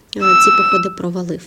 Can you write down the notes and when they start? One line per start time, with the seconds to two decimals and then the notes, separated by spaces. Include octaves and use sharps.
0.23 E6